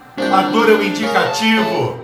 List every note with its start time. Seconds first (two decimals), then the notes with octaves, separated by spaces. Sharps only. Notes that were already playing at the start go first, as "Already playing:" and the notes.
0.18 C2 A#2 D4 G4
0.67 D4
1.03 C#3 G#4 A#4
1.27 A5
1.57 C#2 A2